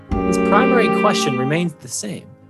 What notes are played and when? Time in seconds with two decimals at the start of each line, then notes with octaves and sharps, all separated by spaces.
0.11 F#2 A3 G4